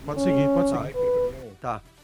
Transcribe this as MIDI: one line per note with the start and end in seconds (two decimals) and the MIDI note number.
0.17 0.79 61
0.95 1.26 71